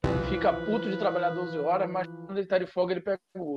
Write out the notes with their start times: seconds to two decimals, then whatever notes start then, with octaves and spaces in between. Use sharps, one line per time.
0.04 C2 E3 F3 B4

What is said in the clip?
fica puto de trabalhar 12 horas, mas quando ele tá de folga ele pega o